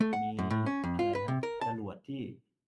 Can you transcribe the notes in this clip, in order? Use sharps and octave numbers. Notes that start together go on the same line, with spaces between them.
A3
F#5
F#2
A2
C#4
F2
F4
B4
C3
A#4
A5